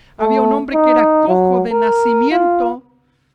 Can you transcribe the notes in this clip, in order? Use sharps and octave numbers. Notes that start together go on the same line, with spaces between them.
A3
D#4
F#3
A#4
F4